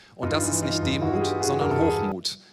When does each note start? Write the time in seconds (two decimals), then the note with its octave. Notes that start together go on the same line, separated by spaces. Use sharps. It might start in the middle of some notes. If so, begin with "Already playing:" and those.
0.23 G2 D#4 F4
0.43 E3
0.62 E3 D#4 F4
0.82 G2
1.02 G2 E4 F#4
1.14 G#4
1.21 E3 F4 G4
1.41 E3 F#4 G#4
1.61 G2 A#4
1.71 A4
1.81 G2 G#4 A#4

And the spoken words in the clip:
Und das ist nicht Demut, sondern Hochmut.